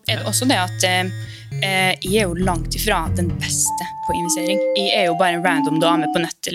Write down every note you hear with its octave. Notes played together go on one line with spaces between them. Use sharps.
A2
C#3
B1
E1
F#2 F3
D3
A5
A5
D#4
C5
F5
G5
C#4
A5
D#4
F#5